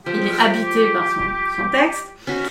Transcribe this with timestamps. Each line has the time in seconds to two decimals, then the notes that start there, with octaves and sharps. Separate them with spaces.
0.06 F3 G4
0.63 D6
2.27 C#4 D#4 F#4 B4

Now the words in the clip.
Il est habité par son, texte.